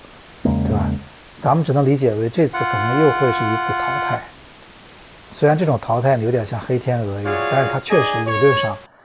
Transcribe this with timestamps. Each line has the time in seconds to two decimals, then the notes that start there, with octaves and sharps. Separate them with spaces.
0.45 E2 C#3 G#3 A#3
2.53 F4 F#5
7.25 F4 F#4 G#4 C#5 D5 F5
7.90 D#4 G#4 D5 D#5 G#5
8.26 C#5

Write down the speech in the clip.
对吧？咱们只能理解为这次可能又会是一次淘汰。虽然这种淘汰有点像黑天鹅一样，但是它确实理论上，